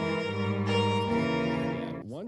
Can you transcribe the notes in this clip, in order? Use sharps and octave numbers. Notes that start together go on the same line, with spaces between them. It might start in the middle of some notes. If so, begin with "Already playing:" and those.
Already playing: E3 G#3 A#4
G#2 G3
A#4
D#2 C#3 E3 A#4